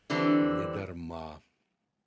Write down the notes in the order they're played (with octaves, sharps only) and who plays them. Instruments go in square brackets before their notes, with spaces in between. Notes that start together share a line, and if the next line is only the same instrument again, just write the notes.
[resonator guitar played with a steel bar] D3 E3 G3 C4 D4